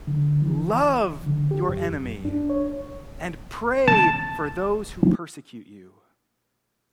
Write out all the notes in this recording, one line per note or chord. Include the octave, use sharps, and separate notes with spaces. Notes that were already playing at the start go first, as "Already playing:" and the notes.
D3
E3
D3
G4
F#2
D4
C#5
A5